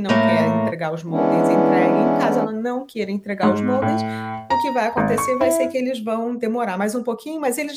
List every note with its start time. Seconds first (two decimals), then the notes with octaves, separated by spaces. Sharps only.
0.09 A2 A3 A#3
1.10 E3 G#3 B3 C#4 D4 E4
3.43 G#2
3.82 A2
4.50 A#5
4.97 G#1
5.18 C#6
5.41 E4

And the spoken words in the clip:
não quer entregar os moldens entreguem, caso ela não queira entregar os moldens, o que vai acontecer vai ser que eles vão demorar mais um pouquinho, mas eles